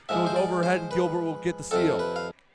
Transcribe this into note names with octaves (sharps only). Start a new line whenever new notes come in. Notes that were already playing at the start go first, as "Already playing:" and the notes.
G#2 F3 G#3 E5
C5
D5
C5
B4
F2 C3 F3 A4
B4
F5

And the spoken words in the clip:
Goes overhead, and Gilbert will get the steal.